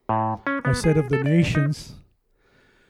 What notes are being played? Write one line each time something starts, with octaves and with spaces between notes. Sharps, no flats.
A2
C#4
B3
G#4
A4
D5
D#4